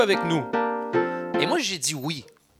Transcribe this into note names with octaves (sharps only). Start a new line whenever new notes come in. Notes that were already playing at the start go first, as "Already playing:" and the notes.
Already playing: C4
A#3 D4 G4 A#4
A#3 D4 G4 A#4
F3 C4 F4 A4
F3 C4 F4 A4